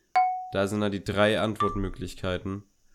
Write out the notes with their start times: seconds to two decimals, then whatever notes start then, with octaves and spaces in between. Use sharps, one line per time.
0.16 F#5
1.60 D6